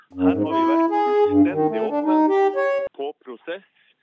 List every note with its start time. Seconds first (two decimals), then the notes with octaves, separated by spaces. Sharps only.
0.13 F#2
0.31 G#2
0.48 E4
0.90 G#4
1.26 G2
1.50 D#3
1.69 A3
1.89 D4
2.04 D#4
2.28 G4
2.56 C#5